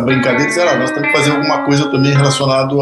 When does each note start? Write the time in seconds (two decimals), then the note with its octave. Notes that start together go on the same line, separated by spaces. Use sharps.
0.10 C#4
0.30 A3
0.67 D#4
1.04 D4
1.23 C#4
2.15 C4